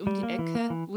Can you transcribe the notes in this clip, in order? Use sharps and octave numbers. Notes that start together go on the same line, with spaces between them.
G3
A#3
E3
A#3
E3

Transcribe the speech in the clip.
um die Ecke, wo